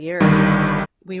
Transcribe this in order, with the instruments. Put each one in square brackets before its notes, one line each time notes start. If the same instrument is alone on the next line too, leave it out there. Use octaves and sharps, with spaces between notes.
[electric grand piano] G1 G2 D#3 G3